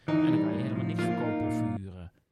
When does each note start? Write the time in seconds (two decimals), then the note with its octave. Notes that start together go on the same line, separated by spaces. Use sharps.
0.08 E3 D#4
0.30 G3
0.53 A2
0.75 F3
0.98 A#3 F4
1.20 D#4
1.43 A#2